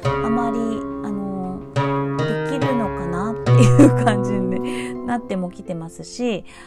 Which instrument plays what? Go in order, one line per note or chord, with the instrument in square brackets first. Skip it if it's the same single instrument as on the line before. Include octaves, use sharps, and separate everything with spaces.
[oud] C#3
C#3
D#3
C#3
B2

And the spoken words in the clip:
あまり、あの、できるのかなっていう感じに、なってもきてますし、